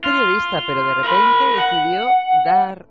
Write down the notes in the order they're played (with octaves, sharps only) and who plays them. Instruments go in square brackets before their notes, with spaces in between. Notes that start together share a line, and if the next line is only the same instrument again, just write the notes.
[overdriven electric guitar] F4
A#4 B5
F#5